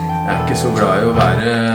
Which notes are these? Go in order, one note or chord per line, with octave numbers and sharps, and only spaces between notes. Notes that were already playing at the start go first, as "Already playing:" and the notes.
Already playing: F2 E3 B3 D4 A5
G5
E2 B2 G3 B4
A4
B4
E2 B2 G3 A4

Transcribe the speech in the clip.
Jeg er ikke så glad i å være